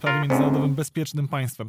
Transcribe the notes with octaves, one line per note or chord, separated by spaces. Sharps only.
F4 A#4
D2 G#2 C4 C#4